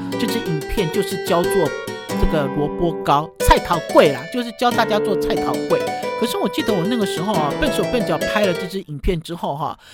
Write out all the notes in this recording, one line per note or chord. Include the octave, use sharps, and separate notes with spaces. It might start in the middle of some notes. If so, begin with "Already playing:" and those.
Already playing: A#2 F#3 C#4 E4
G4 B4
F#4 A#4
G4
G4
F#4 A#4
G4
G4
F#4 A#4
G4 B4
A#4 C#5
F#4 A#4
F#2 C#3 G3 G4 B4
B4 D5
D5 F#5
C#5 E5
D5 F#5
E5
D5 F#5
D2 D3 A#3
D5 F#5
D5 F#5
B4 D5
E5
D5 F#5
B4 D5
A#4
G4 B4
G4
G4
F#4
C#3 E3 A#3 F#4
B4 D5
C#5 E5
E5 G5
D5 F#5
C#5 E5
A#4 C#5
G4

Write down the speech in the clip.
这支影片就是叫做。这个萝卜糕菜桃柜啦，就是教大家做菜桃柜。可是我记得我那个时候啊，笨手笨脚拍了这支影片之后哈、